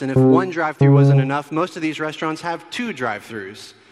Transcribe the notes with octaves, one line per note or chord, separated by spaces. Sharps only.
C3
C#3